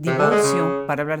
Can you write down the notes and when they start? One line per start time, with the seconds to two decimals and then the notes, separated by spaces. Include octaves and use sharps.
0.07 C3
0.19 D3
0.31 G#3
0.43 C#3